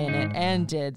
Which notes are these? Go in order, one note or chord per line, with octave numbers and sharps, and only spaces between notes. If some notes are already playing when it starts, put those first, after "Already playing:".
Already playing: D#3
G#2 D#4
G#2